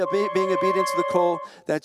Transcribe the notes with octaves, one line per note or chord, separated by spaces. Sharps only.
C#5 D5 C6 C#6